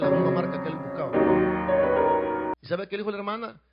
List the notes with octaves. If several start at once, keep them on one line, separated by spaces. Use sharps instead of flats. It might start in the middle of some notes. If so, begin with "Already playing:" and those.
F2 C#3 F#3 C#5
D#2 D#3 F#3
C#5
B4
A#4